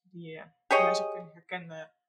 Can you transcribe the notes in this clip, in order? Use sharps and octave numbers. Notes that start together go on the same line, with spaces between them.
G4 G#4 C#5 D#5